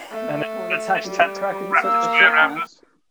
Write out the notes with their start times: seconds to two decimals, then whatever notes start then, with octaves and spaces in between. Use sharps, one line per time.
0.11 A3
1.07 G3
1.81 A#3 E6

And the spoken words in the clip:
And well, the Kraken, Kraken took the ship